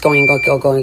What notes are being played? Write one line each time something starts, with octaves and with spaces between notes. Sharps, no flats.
D7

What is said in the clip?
going, going, go, going,